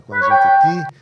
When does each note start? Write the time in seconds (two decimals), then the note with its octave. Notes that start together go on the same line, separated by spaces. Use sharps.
0.13 B4
0.22 C#5
0.31 G5